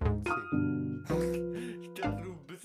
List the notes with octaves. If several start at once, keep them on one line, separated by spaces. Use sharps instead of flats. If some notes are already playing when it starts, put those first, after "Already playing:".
D2 G#2
F4 D#6 F6 D#7
G2 B2 D3
C2 D#3 F3 F4 B4
G#1 D4 F5